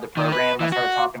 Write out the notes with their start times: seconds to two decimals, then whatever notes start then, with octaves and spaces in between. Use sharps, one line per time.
0.17 D#3
0.32 B4
0.60 E3
0.72 F#4